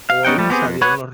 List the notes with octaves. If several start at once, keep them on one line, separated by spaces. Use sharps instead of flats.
F5
B3 C#4 D#4 F#5 G5
F3 G3 A3
B3 C4 G4 G#4
F2
B4 C#5 F#5